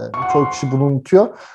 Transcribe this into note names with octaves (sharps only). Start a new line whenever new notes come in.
C#6
F#5
C6